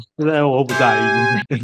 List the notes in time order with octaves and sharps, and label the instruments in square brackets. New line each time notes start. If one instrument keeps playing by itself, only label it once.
[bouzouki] C3 G4 C5 [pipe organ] G#5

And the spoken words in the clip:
对，我不在意，